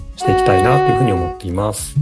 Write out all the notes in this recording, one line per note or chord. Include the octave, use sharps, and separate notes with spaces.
F#4